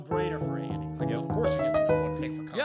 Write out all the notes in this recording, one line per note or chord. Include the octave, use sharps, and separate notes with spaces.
D#2 A4
C#3 E3
D#2
C#3 E3
D#2
C#5
D#3 E5
D#5
D#2 B4
D#3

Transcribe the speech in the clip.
brainer for Andy. Like, Yep. of course you give the number one pick for Colin